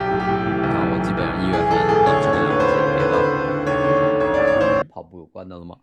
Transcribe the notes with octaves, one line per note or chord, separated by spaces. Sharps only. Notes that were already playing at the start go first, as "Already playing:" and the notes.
Already playing: B1 G4
A2
G4
A2
E3
B1
B1
E3
B1
E3
E3 G#4
E3 A4
A2 G#4
D3 C#5
D#2
C#5
D3
B4
D#2 C5
C5
D3
C5
D3 B4
D3 C5
D3
D3
D#2 C#5
D3
D#2
A1 C#5
A1 D5
C#5
A2 C5